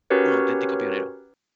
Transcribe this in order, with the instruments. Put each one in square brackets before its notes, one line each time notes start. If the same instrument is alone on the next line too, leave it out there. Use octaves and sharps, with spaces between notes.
[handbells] C#4 F#4 G4 A#4 B4 C#5